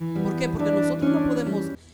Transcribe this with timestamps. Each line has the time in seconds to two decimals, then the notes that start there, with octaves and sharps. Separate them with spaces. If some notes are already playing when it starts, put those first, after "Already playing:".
Already playing: E3
0.15 G3 B3
0.59 E3 D4
1.02 C#4 D4
1.46 G3